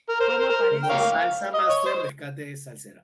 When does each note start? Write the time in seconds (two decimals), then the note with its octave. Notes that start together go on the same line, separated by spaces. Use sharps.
0.09 A#4
0.20 C5
0.29 A#4
0.40 C5
0.49 A#4
0.84 G5
0.90 A#4 C#5 F5
1.54 D#5
1.70 C#5
1.86 C5